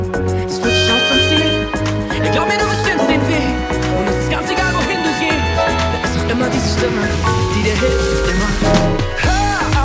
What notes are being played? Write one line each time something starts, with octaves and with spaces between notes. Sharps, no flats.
D#5 G6
A4 D#5 G#5 A6
C4 C#4 E4 C#5 E5
F4 A#4 C#5
D#4 G#4 A5
C#5 E5 F#5 A#5
C#2
A5 C#6
G4 A#4 C5
A#6
A1 F2 G#2 C#3 D#4